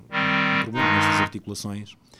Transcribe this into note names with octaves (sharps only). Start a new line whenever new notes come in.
D#3 G3 C4
G2 D#3 G#3 D#4